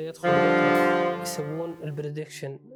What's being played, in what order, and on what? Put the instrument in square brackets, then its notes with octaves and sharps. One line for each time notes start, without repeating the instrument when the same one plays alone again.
[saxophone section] G2 D3 F3